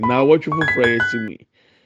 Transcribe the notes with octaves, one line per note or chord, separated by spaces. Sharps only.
B5
C#6
G#6
B6
G#6
F#6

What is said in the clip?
Na awɔtwe foforɔ yɛ si mu yi.